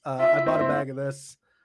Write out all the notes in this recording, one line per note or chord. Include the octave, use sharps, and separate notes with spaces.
F4 E5
E4
C4
C4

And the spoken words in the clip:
Uh, I bought a bag of this.